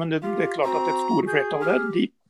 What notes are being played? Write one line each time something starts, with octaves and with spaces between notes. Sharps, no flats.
F4 G4
C4 F#4 A#5
G#4 G6
G4 F6